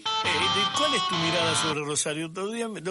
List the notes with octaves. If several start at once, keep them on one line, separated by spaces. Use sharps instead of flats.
A3 A4
G2
C4 G4
F#4
A3 F4
A2 G3